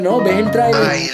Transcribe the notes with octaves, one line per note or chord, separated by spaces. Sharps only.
E3 B5
D#5
F#2 E5
C#3 D#5
C#2
C#5
E3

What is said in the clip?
¿no? Ves el tráiler